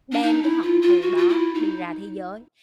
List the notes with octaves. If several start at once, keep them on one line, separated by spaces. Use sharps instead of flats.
D4
D#4
E4
F4
F4
F#4
F4
E4
D#4